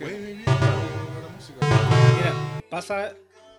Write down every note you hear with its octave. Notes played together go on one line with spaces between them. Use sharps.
A2 C3
A2 C3
D3
A2 C3
B2 D3